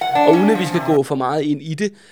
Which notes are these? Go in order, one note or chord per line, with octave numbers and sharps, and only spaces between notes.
F#5
D4
C#4
F3
C3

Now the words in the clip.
Og uden at vi skal gå for meget ind i det,